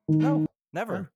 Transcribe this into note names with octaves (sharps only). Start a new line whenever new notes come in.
D#3